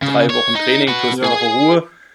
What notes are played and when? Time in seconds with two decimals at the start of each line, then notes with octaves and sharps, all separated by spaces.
0.02 C#3
0.30 C#5
0.55 D#4
0.88 F#4 B4
1.24 G#4 G#5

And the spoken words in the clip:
drei Wochen Training plus ja. eine Woche Ruhe.